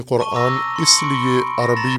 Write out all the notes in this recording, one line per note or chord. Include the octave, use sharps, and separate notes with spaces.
A5 C#6 D#7 G7
A#5 D6 E6 A#6
C6 C#7
B5 C#6 D7
A#6
A#5 B5 A6 E7